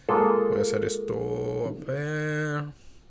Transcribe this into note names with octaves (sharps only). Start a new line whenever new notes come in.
G#3 A#3 F4 A4